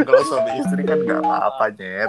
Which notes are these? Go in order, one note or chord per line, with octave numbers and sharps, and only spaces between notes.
C#6
E5
G5
F#3
A#4
D#4
G#5